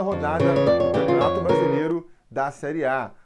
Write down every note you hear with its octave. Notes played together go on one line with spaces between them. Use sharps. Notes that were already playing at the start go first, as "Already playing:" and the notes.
Already playing: C#5
F2
C#3 E3
C#5
F2 D5
C#5
C#3 E3 G4
F4
F2 C#5
C#3 E3 A#4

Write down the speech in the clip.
rodada do Campeonato Brasileiro da Série A.